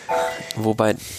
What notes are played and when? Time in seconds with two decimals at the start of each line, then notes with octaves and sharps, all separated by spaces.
0.09 B4 E5 F#5 G5 A5
0.28 B6 F7